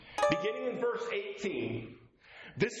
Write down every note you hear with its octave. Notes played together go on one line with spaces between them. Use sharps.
G#4 D5